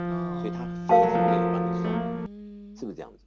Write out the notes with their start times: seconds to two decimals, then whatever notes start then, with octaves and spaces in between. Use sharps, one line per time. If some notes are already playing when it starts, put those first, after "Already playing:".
Already playing: F3
0.89 A3 A#4 F5 A5
1.03 F#3
1.15 F3
1.28 F3
1.84 A3
1.93 A#3